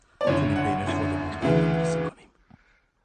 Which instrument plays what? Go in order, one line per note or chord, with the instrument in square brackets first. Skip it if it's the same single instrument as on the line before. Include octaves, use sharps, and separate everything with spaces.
[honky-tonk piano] D5
F#1 F#2 D3 C#5
F#5
F#1 F#2 D3
D2 C#3 E3